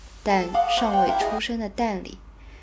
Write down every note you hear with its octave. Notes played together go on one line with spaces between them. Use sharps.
A4
F5 F#5 D6 D#6
C5 F#5 A#5
G5
E4 A#4 B4
G#4 D#5